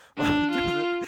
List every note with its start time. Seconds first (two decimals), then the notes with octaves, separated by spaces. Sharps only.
0.18 D4
0.51 F4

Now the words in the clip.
反正就是